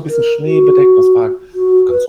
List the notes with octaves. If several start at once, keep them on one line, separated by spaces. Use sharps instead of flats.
A#4
F#4
F#4
B4